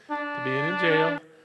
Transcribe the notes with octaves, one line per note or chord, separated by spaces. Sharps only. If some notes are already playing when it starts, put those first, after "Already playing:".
D4